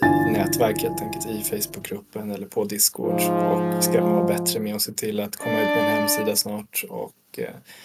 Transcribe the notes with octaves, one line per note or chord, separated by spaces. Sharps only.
G1 E3 D4 F4 G#5 A6
G#2 F3
D4 D5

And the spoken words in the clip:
nätverk helt enkelt, i Facebookgruppen eller på Discord. Och vi ska vara bättre med att se till att komma ut med en hemsida snart och eh,